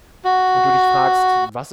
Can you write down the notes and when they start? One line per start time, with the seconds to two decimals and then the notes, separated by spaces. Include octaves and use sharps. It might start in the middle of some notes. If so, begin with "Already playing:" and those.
0.24 F#4